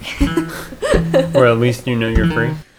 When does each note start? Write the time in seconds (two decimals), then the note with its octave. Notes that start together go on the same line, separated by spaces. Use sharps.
0.21 F#3
0.26 E3
0.94 E3
2.15 F#3
2.23 E3
2.30 D#3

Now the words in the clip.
American. or at least you know you're free?